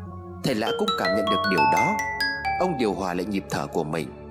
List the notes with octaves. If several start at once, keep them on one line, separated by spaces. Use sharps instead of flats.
A#4
E6
E5
C#6
F#6
A5
C7
B6
G#6
G5